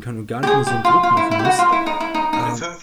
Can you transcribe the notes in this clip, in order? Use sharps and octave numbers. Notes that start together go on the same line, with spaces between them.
G4
G#4
G4
F4
F4
E4
E4
G4
F#4
F4
E4
D#4
E4
D#4
D#4